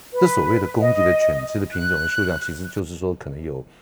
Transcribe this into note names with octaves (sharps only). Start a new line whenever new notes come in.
B4
D#5
F#6